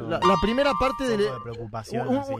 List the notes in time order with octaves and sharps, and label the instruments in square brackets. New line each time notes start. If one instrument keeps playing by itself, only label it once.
[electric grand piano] A#5 C6 D6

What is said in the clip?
la, la primera parte foco de, de preocupación, un- un- así.